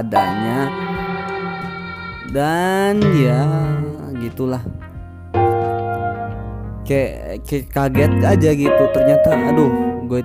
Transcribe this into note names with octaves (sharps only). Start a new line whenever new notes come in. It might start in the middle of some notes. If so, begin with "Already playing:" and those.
F3 F#3 G4 A#4 G5 B5
D3
G#2 F4 A#4 F5 G5
G2 A#3 C4 F4
F4 C#5 D#5
C#5 D#5
A#3 B3 F#4 A#4 B4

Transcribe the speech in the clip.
adanya. Dan ya gitulah kayak, kayak kaget aja gitu. Ternyata aduh gue